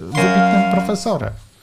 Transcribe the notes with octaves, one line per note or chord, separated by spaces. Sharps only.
F#2 F5 C6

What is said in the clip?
wybitnym profesorem.